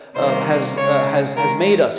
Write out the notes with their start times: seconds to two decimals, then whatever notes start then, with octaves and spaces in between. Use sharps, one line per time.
0.14 C3 D#3 G3 A#3 C5
0.75 C#3 G#3 C#5
1.35 D#3 G#3 A#4